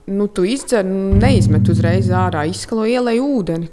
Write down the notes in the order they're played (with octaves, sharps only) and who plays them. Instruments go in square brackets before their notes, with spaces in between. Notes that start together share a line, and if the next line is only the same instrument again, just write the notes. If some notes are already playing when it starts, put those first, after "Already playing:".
[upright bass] G2 A#2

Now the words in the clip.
Nu, tu izdzer, nu, neizmet uzreiz ārā, izskalo ielai ūdeni.